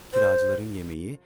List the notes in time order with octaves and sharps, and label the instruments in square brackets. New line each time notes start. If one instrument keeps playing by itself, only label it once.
[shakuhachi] C5